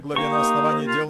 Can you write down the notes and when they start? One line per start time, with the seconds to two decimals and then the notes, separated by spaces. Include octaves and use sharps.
0.16 A#3 G4 C#6
0.32 D#4
0.87 F4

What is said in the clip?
главе на основании дел